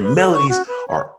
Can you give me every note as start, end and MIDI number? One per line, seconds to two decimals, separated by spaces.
0.03 0.14 71
0.16 0.29 69
0.34 0.46 85
0.49 0.62 66
0.68 0.86 71
0.88 1.02 73